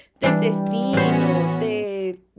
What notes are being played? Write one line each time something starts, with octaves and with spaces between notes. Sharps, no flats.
E3 G3 D4
A2 E3 B3 C#4 F#4 C5